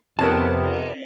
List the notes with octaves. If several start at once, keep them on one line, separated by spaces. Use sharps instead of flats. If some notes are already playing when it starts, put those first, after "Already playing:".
F2 C3 B3 A#4 C#5 A5